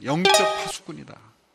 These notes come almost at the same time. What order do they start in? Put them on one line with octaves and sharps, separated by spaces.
G4 G#5 D#5